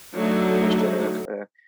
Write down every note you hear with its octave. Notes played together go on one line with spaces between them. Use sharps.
D3 F#3 A3 D#4